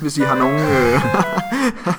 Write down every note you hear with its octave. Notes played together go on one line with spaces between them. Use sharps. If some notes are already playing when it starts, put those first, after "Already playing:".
B4 D5
C5
C#5 E5
C5 G5
G#5
C5
B4
E5
F5